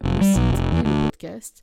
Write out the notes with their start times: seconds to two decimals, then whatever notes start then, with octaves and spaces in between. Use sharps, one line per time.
0.03 F1
0.21 G3
0.36 B1
0.50 F1
0.72 E2
0.85 D2